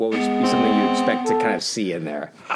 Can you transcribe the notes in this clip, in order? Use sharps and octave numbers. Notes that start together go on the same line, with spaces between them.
G#3 B3
C4
A4